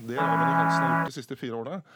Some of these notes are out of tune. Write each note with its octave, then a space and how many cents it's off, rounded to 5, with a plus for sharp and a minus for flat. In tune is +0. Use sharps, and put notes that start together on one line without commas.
E3 +0 G#3 -25 C#4 +0